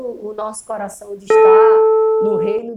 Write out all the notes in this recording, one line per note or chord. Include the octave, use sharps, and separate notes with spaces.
A4